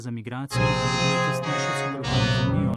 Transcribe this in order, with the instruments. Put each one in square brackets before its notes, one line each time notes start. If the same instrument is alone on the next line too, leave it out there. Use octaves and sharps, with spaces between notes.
[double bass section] A#1 C3 [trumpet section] C4 G#4
[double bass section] C3 F3
[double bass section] C#3 [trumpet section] D#4 F#4 G#4
[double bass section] A#1 F#2 C3 [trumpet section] A#3 B3
[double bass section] F2 E3 G3